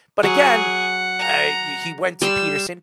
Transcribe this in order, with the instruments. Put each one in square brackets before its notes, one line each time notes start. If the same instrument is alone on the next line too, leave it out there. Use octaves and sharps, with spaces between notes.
[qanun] F#3 [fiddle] G#4 [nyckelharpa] F#5
[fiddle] A#5
[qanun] G3 C6 [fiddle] E6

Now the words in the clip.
but again, I, he went to Pederson.